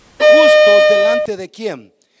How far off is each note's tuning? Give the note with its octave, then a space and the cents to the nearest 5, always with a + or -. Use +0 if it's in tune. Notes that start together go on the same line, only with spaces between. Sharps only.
D#5 -35